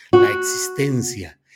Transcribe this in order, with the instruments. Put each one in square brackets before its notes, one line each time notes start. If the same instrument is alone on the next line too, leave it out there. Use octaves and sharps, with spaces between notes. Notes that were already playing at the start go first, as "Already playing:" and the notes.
[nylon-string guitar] F#4